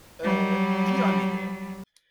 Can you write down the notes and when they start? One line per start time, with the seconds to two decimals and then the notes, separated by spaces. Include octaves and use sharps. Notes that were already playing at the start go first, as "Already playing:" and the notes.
0.24 F#3 G3